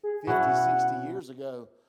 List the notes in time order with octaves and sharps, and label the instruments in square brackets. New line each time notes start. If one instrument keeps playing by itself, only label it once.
[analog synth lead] G#4
[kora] B2 C#4 E4 [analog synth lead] F#5